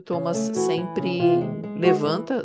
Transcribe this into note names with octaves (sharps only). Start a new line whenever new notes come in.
C#3
A3
E3 F#4
E3
C#3
C3 F4
G#3
G#3
G#3 F#4
E3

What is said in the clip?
Thomas sempre levanta,